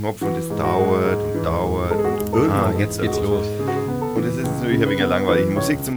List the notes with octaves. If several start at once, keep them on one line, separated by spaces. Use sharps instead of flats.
E3 F#4
G#2
F#4
G#3
G#2
E3
G#2
G#3 A4
G#4
F#4
G#4
G#2
A4
E3
A4
G#2 G#4
G#3 F#4
G#4
G#2
C#3 G#4
F#4
G#4
B3
A4
E3
C#2
C#3
B4
B3
E3 B4
C#2 C#5